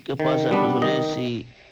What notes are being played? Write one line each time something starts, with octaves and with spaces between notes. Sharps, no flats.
D#3
G3 B3 D4
D#3 D#5